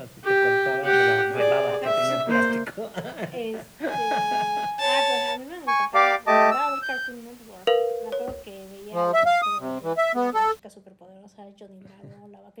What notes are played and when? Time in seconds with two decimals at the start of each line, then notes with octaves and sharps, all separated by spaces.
0.24 G4
0.84 G4 F#5
1.34 G#4 D5
1.85 E5
2.27 A#3 C5
3.90 G#5
4.79 C#5 A5
5.68 G#5 C#6
5.94 G4 D5 F5 D6
6.27 A3 G4 D#5 A5 D6
6.51 E6
6.82 G6
7.67 A#4 B4 F5
8.12 C#5
8.93 F3
9.14 E5
9.26 F5
9.42 D#6
9.59 C3
9.83 E3
9.98 E5
10.15 B3
10.34 A4